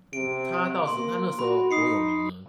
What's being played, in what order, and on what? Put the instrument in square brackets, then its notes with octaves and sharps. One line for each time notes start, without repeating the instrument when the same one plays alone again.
[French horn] C3 [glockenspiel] D7
[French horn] A#3 [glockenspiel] C6
[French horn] F#4 [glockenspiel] B5
[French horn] D#4 [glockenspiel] D#6 C7 C#7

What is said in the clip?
他到时候他那时候多有名呢？